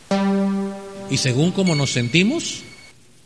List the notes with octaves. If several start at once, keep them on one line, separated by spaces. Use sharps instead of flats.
G3
C#7